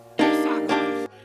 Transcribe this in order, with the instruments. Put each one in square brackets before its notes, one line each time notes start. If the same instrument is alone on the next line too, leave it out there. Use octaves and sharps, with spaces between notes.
[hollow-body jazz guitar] A#3 D4 G4 [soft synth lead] D#4
[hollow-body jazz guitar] A#3 D4 G4